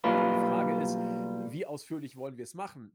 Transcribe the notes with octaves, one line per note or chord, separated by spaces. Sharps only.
B1 G3 A#3 F4 B4